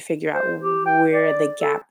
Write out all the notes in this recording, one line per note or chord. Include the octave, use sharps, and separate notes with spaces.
C5
G4
G5
D5
A4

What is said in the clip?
figure out where the gap